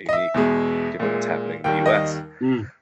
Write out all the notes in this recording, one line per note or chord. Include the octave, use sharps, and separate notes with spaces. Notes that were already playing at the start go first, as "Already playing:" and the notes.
D#5
E5
E2 B2 G#3
A#2 G#3
D#2 D#3 G3 G5
D#5